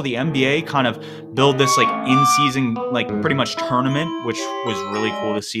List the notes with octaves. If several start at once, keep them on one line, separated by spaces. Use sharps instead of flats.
A2 D#3
G4 D#5
C#6
A3 C#4 F5
F#5 D6
B3
G#2
E5
E4
E4 C6 D7
E4
G4 C#5 C6 B6
E6 D#7
C#4 F#4 G#5 A#6 D7
G3 G#3 G7